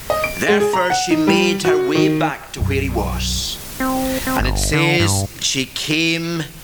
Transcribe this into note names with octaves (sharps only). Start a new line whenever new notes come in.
D#5
D7
G#3
G#4
A#5
F#5
D#4
G3
F#4
D#3
B1 F#2
C4
C4
G1
D3
G2